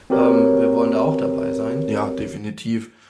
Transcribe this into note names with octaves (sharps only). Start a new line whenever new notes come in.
C4 F#4 G4 A#4 B4 C#5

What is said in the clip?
Ähm, wir wollen da auch dabei sein. Ja, definitiv.